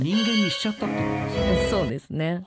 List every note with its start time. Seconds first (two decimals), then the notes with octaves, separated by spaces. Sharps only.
0.12 C#5 F#6 G6
0.78 G#2 C#3
1.33 C2 F2 G#3 B4 E5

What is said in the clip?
人間にしちゃったってことですよね。そうですね。